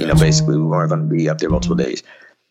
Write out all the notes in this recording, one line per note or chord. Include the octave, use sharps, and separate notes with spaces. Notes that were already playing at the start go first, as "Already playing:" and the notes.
D#3
F3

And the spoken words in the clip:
you know basically we weren't going to be up there multiple days